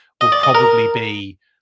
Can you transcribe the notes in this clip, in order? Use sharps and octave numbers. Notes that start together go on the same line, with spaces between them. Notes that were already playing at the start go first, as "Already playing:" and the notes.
D#5
D5
D#5
A#4